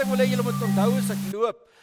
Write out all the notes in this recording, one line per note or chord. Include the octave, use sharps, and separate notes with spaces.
G3
C#3
D6
G3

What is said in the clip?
ek wil hê julle moet onthou as ek loop.